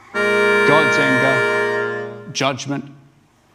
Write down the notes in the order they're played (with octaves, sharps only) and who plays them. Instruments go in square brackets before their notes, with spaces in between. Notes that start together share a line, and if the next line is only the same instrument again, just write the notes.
[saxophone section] A#2 G#3 [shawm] A#4